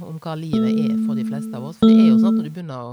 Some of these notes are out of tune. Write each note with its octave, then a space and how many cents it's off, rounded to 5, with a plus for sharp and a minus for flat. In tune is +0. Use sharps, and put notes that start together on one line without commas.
A3 +5
A3 +20